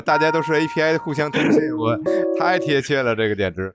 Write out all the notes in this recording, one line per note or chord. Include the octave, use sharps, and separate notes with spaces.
A#5 F6
D#4
E4 F#4 C#5 D5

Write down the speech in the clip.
大家都是 API 互相通信，我 太贴切了，这个简直。